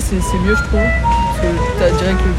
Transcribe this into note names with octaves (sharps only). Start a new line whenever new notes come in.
B5
F6
E5
A#5
D#5
B4
G#4
A4
F#4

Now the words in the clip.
c'est mieux je trouve. Parce que t'as direct le